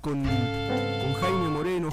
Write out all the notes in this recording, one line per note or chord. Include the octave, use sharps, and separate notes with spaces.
G#2 C#3 A4 F5
G3 B3 C4
C#6